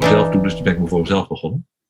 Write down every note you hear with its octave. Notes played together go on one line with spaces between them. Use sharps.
E3 D4 D#4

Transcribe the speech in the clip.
mezelf doe. Dus toen ben ik me voor mezelf begonnen.